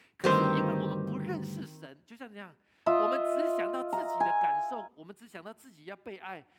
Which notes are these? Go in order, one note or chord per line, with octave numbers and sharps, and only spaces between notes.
D2 G2 D#3 C4 G4 C5
F4 D#5 E5
A#5
G#5